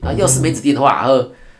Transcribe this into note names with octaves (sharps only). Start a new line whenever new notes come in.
E2
A#2
C3